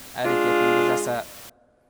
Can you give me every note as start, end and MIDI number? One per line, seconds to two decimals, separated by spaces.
0.24 1.14 56
0.24 1.14 62
0.24 1.14 65